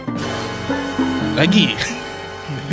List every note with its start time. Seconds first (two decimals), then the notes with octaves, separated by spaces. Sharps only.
0.08 A#2 D4
0.69 C#4 B4 C5 A5
0.98 C4 E4 G#4 A#5
1.20 C#3 A3 D#4
1.46 F3 G#3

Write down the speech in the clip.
Lagi.